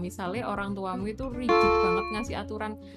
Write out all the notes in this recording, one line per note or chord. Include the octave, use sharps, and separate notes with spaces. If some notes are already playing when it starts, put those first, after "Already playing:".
F4 A4 C#6